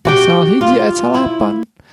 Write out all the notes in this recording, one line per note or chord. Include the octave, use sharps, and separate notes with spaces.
F#4 G4 G5
F4
E4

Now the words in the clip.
pasal hiji ayat salapan.